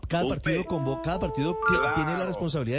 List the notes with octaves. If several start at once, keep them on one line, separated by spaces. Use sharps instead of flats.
E4
A4
D6 F6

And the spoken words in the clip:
cada un partido P- convo- cada partido Claro. tiene la responsabilidad